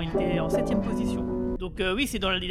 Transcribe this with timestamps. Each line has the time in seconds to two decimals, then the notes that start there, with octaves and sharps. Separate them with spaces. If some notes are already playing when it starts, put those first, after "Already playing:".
Already playing: E3
0.12 A3 C#4 G4 D5
0.31 E3
0.50 A3 C#4 G4 D5
0.70 G2
0.89 F#3 B3
1.08 G2
1.28 F#3 B3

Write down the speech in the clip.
Il était en septième position. Donc euh, oui, c'est dans,